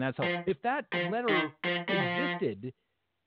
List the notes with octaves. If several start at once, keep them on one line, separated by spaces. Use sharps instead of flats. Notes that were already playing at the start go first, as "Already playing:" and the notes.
F3
F3
D#3
F3
G3
F3